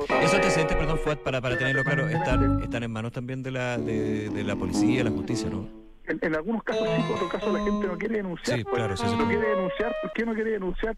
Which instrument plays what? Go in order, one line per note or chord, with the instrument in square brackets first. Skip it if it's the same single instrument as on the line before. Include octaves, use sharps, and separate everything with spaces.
[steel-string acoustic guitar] C#4 F4 [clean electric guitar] F#4 [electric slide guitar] A#4 [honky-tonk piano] B4 D#5 G5
[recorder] A6
[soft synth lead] D#3
[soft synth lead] G#5 [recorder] A5
[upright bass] G1 [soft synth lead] C#4 [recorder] E6
[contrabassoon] D2
F1
G#2
D2
A2
[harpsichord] A3
E3
F4
C#4
G#3
[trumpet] G4
A#3
C#5
D#5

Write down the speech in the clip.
Donde- Esos antecedentes, perdón, Fuad, para, para tenerlo claro, están, están en manos también de la, de, de la policía, la justicia, ¿no? En, en algunos casos sí, por otros casos la gente no quiere denunciar. Sí, pues. claro, sí, no problema. quiere denunciar, ¿por qué no quiere denunciar?